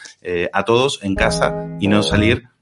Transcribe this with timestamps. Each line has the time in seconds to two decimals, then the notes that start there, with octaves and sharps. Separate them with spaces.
1.17 E3 G#3 C4
1.85 C#2
2.11 F#2 F3 D#4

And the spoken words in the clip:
eh, a todos en casa y no salir,